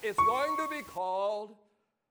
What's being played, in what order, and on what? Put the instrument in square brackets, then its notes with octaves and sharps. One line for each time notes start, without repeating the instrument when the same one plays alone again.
[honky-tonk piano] C#6